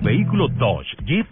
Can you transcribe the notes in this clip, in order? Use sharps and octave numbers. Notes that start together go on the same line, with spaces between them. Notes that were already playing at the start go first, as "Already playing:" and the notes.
B2 E3 G#3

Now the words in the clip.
vehículo Dodge, Jeep